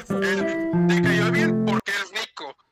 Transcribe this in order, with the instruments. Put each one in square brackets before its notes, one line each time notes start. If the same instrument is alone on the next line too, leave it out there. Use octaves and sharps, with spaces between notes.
[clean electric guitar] G3
E4
F3
C3
A3